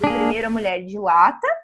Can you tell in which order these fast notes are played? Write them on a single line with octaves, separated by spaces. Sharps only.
D4 G#4 A#3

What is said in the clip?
O primeiro, a mulher dilata